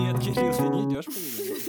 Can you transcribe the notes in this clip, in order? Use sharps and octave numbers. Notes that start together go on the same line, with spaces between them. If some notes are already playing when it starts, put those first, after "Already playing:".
Already playing: B2
C#2
B3
C#3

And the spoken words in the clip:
Нет, Кирилл, ты не идешь по